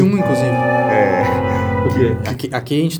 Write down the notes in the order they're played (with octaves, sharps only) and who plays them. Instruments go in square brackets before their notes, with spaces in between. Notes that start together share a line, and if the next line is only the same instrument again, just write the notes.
[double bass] B2 [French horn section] F#3 A#3 C4 [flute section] D5 [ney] G#5
[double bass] F#1 A2 [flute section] B4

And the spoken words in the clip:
Mais de um, inclusive. É. O quê? Aqui, aqui a gente.